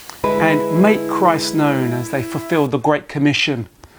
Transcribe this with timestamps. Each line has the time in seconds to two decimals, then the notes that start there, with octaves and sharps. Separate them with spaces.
0.24 D3 G#3 E4 B4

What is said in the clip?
and make Christ known as they fulfilled the Great Commission